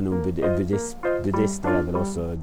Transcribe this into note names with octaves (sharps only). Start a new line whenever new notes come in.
A#3
F4 C5 D#5
A#3
F4 C5 D#5
G3
D4 F4
G3